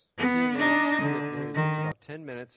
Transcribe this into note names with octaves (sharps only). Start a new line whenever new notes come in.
B3
D4 D#4
D3
D#3